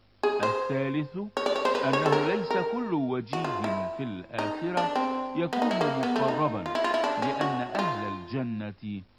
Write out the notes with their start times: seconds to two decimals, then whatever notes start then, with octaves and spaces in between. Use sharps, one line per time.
0.23 G#4
0.43 C5
1.37 C#5
1.46 D5
1.56 C#5
1.65 C5
1.75 B4
1.93 C#5
2.06 A4
2.12 A#4
2.50 A#4
3.33 F#4
3.44 F4
3.64 E4
4.39 D#4
4.77 D4
4.96 C4
5.53 B3
5.62 D#4
5.71 E4
5.81 A#3
6.03 B3
6.16 A3
6.28 D#4
6.66 F4
6.75 E4
6.84 F4
6.94 E4
7.04 D4
7.22 C#4
7.41 F#4
7.75 E4
7.79 F4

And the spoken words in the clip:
الثالث أنه ليس كل وجيه في الآخرة يكون مقربا لأن أهل الجنة